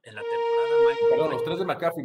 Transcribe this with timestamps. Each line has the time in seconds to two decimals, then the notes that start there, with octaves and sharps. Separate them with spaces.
0.19 A#4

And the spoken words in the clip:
en la temporada, Michael... Perdón, los tres de McCaffrey